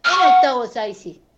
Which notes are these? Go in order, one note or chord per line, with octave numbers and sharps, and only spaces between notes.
F6
C#6
F#5